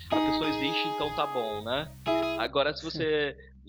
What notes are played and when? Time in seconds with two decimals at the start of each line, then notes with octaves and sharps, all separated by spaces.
0.12 D#4 G#4
0.44 G#4
2.07 E4 G#4
2.23 G#4